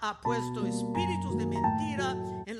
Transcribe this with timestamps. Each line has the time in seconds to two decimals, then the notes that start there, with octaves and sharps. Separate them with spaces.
0.25 B2 A5 B5
0.60 G3 A#3
0.95 F#2 G#5 A#5
1.29 D#3 F#3 A#3
1.56 A#5
1.64 A2 G5 A5
1.98 F#3 A3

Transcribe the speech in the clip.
ha puesto espíritus de mentira en